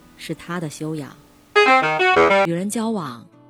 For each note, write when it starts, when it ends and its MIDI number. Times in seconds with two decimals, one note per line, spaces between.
1.54 1.65 68
1.66 1.79 60
1.82 1.94 51
1.99 2.11 66
2.14 2.25 40
2.29 2.43 55